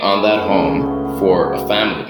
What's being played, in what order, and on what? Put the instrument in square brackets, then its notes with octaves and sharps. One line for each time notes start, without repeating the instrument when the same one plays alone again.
[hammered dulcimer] G#3
A3
B3
C#4
[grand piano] C#2 C#3 G#3 [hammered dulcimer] D4
[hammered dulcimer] C#4
A3
B3
B3
[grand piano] C#3 G#3 [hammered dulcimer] F#3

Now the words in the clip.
on that home for a family